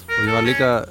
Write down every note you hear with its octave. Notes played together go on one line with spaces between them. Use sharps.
A#4
A4
C#4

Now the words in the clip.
Og ég var líka